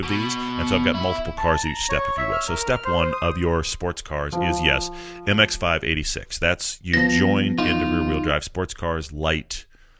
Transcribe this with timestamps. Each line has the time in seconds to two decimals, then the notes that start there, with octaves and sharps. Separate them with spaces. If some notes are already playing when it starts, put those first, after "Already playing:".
0.03 B2
0.94 E4
1.38 A5
1.63 A#5
1.89 C#5
2.18 E5
2.33 F6
2.48 A#4
2.66 F6
2.85 C5
3.12 D#6
4.32 F3
6.94 F3 B3 A#6
7.58 D#4 F4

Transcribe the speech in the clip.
of these, and so I've got multiple cars at each step, if you will. So step one of your sports cars is yes, MX586. That's you've joined into rear wheel drive sports cars, light,